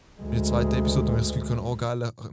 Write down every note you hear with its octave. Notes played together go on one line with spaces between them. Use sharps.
D2 G#3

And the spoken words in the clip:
mit der zweiten Episode, wo ich das Gefühl hatte, oh geil,